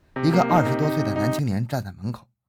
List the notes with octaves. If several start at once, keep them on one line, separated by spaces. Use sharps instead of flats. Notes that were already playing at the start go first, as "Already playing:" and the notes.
C3
A#3
D#4
C3
D#4
C3
D#4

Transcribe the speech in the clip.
一个二十多岁的男青年站在门口。